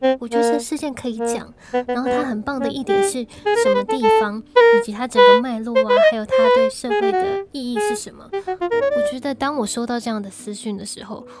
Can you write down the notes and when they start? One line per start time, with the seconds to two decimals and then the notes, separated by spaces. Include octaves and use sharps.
0.03 C4
0.31 A#3
1.17 A#3
1.74 B3
1.89 B3
2.03 B3
2.60 C#4
2.88 G4
3.46 G#4
3.56 A#4
3.65 C5
3.75 B4
3.89 A4
4.03 A4
4.56 B4
4.60 A#4
5.17 B4
5.75 C5
5.90 B4
5.97 E5
6.04 D#5
6.32 C5
6.44 B4
6.57 C5
6.90 G#4
7.01 G4
7.12 F#4
7.24 G4
7.75 G#4
8.33 G4
8.47 F#4
8.61 F4
8.71 A#4
8.81 C#5
8.91 D5